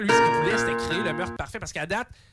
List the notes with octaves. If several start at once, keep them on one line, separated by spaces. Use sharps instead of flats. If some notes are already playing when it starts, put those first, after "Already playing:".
A#2 A#4
A#2
A#2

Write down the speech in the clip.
Lui, ce qu'il voulait, c'était créer le meurtre parfait parce qu'à date,